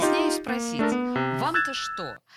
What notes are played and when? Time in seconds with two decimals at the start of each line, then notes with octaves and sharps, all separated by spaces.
0.02 D#4 F4 G4
0.48 A#3
0.79 A3 D4 A4 A#4
0.92 B3
1.16 C3
1.54 E6 F#6 G#6 A6 E7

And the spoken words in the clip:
Я стесняюсь спросить, вам-то что?